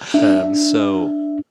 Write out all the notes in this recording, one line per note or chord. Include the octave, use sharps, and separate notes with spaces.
D4 E5